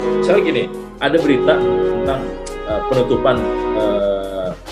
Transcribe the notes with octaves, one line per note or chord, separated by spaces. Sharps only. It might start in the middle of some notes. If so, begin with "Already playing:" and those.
Already playing: D#3 G#3 B3 F#4
D#3 F#3 C#4 G#4
G#4
F#3 B3 D#4
F#4